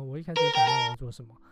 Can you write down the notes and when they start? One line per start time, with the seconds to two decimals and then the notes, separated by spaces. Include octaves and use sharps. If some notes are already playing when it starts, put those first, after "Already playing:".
0.37 A#4 B4
0.55 A#4 G5
0.67 A#4 A5